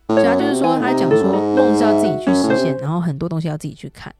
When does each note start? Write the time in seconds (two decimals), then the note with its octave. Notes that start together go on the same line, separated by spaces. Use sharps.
0.09 A2
0.17 C#5
0.24 F#2
0.40 A2 F#4
0.52 C3
0.63 E3 G#5
0.75 D#3
0.81 A2
0.87 C3 D#4
1.11 A2 A4
1.22 F#2
1.33 G#2 D#4
1.57 C5
1.81 E5
2.04 F#4
2.27 F#2 C#4
2.43 A2
2.50 C5
2.58 C3